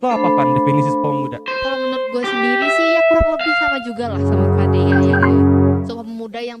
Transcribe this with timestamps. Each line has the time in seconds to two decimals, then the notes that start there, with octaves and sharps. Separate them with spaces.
0.10 A3 D4 A4 C5 F5 B5
1.48 C5
2.24 G4
2.62 E5
3.41 F5
3.98 F#2 C#3